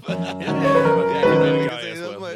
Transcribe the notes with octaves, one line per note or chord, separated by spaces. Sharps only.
F#2
D#3 F#3 C#4
C#5
B4
F#2 A#4
D#3 F#3 C#4 B4